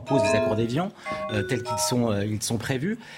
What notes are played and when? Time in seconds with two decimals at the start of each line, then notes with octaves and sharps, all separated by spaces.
0.07 D#4 G#4 D#5 E5 A#5
0.24 A#3 B3 G#4 A4 E5 C6
0.37 F4
1.05 G3 D#5 C#6
1.29 F#4
1.65 D#5 G#5 A#5 E6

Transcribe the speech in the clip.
cause les accords d'Évian tels qu'ils sont, ils sont prévus,